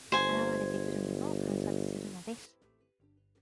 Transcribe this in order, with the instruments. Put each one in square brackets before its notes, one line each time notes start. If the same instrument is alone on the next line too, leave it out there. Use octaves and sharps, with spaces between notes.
[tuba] G1 [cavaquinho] C5 G#5